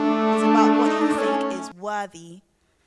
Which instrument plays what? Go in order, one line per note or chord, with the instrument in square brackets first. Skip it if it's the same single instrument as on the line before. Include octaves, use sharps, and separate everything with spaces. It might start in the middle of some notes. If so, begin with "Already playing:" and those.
Already playing: [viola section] A3 [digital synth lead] D4
[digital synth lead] D#4
D4
C#4